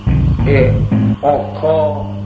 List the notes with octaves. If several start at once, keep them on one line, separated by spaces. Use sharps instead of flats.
B1 F2 D3 D#3
D1 G#1 A2 A#3
A2 G#3 C4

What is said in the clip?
е око